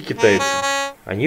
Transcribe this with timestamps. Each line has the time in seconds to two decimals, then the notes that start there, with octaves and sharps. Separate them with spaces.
0.18 A#3
0.40 C#4
0.62 C#4